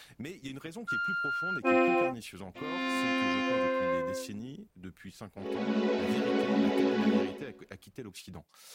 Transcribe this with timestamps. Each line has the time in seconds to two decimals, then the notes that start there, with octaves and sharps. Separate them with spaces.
0.88 F6
1.65 C4 F4 D#7
2.59 C4 F4
3.45 C5
5.34 G#3 A3 C#4 F#4 B4